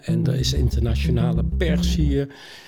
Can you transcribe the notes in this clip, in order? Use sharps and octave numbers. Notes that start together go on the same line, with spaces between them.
E3
C3
C#2
C#2
C#2
C#2
E3
E3
C2
C2
F3
C2
C2